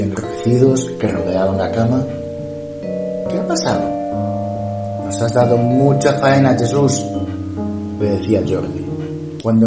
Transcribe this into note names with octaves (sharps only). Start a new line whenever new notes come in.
F4 G#4 B4
F3
F#2 A#4 D5
A#3
D3
D3
F#3 B4 D#5
F#3
D4 D5 F5
G#2
G#2
D4
F3 D5 F5
G#4 B4
G#3
D#4
G#2 D4
G#2
F#2 D#4
G#3
F#2 F4
D3
D#3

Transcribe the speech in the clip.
enrojecidos, que rodeaban la cama. ¿Qué ha pasado? Nos has dado mucha faena, Jesús, le decía Jordi. Cuando